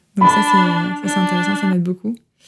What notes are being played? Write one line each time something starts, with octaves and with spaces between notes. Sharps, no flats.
D4 B5
D4